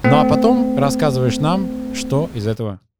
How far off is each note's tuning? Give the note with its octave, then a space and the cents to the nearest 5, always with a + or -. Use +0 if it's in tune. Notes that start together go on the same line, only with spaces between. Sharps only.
A3 +0 C4 -35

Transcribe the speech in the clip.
Ну а потом рассказываешь нам, что из этого